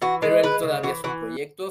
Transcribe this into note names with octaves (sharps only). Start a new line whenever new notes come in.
E3 F#4
G#3
G#3 B4
C#3
E3 F#4
E3 F#4